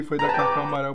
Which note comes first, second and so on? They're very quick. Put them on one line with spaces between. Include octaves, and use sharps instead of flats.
A#5 B4 A5 G5 D6